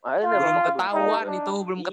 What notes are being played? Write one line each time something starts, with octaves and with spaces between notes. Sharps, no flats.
F4
D#4
D4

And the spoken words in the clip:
Ah, ini Belum ketahuan tahu, itu, belum Iyalah.